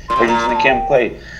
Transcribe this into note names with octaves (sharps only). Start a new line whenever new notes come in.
A#2 C6
C3
A#2 A#5
A#5
A#2
A5
G5